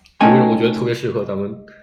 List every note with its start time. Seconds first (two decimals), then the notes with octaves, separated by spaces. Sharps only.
0.21 A3 C#4 D#4 A4 G5 G#5